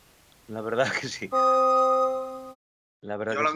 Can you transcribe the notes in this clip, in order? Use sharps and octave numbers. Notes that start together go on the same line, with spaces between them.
C4 D#6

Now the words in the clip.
La verdad que sí. La verdad Yo a lo sí.